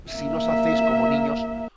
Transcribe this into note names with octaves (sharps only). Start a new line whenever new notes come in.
A#3 E5